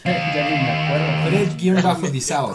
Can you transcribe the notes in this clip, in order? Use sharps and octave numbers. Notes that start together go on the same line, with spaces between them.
D#2 F5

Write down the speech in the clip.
ya ni me acuerdo. cómo- Fred guion bajo Sin Disaur.